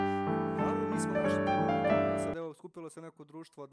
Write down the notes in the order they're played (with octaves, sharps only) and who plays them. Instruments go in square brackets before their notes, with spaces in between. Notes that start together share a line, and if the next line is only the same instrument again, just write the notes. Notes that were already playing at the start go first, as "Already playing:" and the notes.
Already playing: [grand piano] G2 G4
E3 A3
G2 A4
E3 A3
D5
G2 C#5
G5
E3 A3
F5
D5
G2 E5